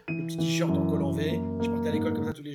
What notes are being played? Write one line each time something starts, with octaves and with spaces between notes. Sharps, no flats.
E3 D#7
E3
F#2
F#2
A#3
A#3
G#2